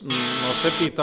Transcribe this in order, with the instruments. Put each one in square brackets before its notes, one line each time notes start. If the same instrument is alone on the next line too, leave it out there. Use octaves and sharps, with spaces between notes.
[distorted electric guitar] D#3 A3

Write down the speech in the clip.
no 7.